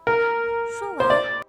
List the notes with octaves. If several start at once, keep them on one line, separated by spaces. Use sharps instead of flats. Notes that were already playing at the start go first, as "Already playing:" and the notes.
A#4
C5
D5